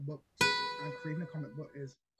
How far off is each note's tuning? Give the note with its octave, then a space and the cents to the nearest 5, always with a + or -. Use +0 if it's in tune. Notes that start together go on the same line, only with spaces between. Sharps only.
B4 -5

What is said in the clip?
books and creating a comic book is